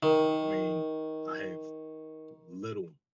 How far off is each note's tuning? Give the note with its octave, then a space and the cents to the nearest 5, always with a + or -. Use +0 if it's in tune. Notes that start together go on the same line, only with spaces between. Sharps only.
D#3 +15